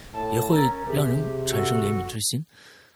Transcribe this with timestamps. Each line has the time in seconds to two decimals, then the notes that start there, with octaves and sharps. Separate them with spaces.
0.13 A2 A5
0.52 C#4 A#4 A#5 E6 A6
0.86 B1 C3 G4 G#4
1.50 F#4 A4